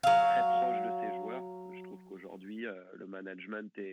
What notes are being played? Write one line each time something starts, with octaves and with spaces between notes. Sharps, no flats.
F#3 F5